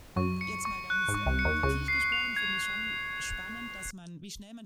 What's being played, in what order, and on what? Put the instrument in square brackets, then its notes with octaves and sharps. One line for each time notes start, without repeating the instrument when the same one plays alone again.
[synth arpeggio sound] F#2 F#3 [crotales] C#6
[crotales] C#7
C#6
F#6
[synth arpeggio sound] G#2
[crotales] C#6
[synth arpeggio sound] C2 C3
[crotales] C#7
[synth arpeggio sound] D#2 D#3
[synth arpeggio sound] C#2 C#3 [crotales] C#6
[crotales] C7
F7
G#6